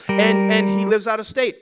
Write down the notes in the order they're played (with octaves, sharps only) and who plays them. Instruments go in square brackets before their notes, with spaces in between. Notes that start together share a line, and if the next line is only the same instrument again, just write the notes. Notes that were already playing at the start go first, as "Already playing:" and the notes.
[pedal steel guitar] G3 A#4